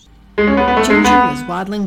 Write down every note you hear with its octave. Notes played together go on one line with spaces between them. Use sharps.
G#3
C#4
B3
B3
A3
G#3
B3